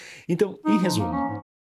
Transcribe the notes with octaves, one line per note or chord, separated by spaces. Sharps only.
D#4
F3
A#3
C#4
G#2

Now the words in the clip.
Então, em resumo,